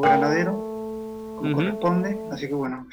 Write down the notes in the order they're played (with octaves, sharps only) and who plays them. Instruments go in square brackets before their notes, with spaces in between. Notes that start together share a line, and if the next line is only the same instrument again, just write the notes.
[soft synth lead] A3 [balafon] A#4 G5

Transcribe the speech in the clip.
granadero, como corresponde. Así que bueno,